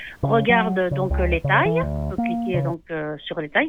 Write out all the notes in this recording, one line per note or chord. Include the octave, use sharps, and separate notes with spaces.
C#3
F#3
C#3
C#2
C#3
E3
D2
A#3
C#3